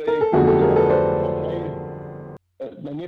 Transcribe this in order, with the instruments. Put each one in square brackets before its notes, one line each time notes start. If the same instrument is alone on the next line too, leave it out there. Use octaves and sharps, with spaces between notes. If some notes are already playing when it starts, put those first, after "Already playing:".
[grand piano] A#4
A4
G1 F2 D3 F#3 A3 F#4 G#4
G4 A4
G#4 A#4
A4 B4
C5 D5